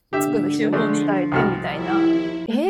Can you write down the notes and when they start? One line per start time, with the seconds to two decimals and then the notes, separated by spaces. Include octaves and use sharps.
0.13 D3 G4 E5
0.73 F3 G#3 A3 D4
1.32 C2 B2 F6
1.72 D#2 E4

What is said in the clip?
作る人に伝えてみたいな。うんえ？